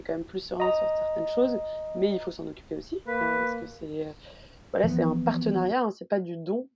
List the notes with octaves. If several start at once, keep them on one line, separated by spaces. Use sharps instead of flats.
D#5 A#5
A#3 B4
E3 F3 A#3 B3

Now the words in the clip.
es quand même plus serein sur certaines choses, mais il faut s'en occuper aussi, euh, parce que c'est euh, voilà, c'est un partenariat, hein, c'est pas du don.